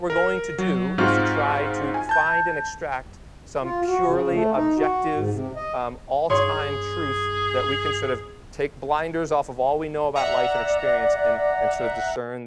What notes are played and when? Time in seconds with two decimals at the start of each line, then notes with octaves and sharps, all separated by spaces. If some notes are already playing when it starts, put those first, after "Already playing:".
0.10 A#4
0.58 F#3
0.98 G#2 C4 F4 F#4 F6
1.94 G#5
2.09 A5 G6
3.64 F4
3.88 F#4
4.06 C#3
4.33 A3
4.56 D#4
4.78 F#4
5.15 G#2
5.33 C3
5.56 D#5
6.30 G2 G#4 C#5 C6
10.16 D5 E5 F#5 A#5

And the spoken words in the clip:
we're going to do is to try to find and extract some purely objective, um, all time truth that we can sort of take blinders off of all we know about life and experience and, and sort of discern